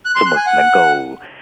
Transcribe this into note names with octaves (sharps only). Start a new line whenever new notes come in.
F#6
C6
F#6
G#5
F#5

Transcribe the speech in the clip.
这么能够